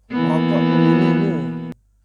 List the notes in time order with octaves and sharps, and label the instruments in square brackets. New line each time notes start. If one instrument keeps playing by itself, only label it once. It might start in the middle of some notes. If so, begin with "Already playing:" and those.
[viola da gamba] E3 A#3 B3